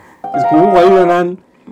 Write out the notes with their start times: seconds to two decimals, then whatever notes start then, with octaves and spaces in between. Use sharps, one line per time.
0.24 G5
0.34 F5
0.44 A#5
0.53 D#5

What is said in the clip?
그래서 그거 관련한